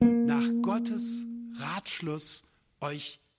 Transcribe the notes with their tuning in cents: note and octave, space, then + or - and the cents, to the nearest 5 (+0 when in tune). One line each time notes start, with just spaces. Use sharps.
A#3 +10